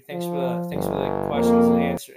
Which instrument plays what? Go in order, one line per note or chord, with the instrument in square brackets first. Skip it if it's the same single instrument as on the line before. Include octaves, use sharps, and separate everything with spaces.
[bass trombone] F3
G1
[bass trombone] F2 [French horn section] A#3